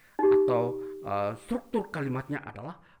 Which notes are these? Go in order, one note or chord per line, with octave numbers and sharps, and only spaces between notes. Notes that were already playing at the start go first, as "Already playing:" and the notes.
D#4 G4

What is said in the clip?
atau uh, struktur kalimatnya adalah